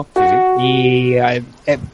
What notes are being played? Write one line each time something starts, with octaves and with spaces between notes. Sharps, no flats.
F#4